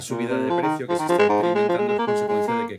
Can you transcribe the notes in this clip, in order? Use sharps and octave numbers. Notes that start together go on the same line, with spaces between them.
A#2
C3
F3
D#3
F3
D#3
F3
G#3
G#2
F3
G#3
F3
G#3
G#3
A#3
G#3
G#3
A#3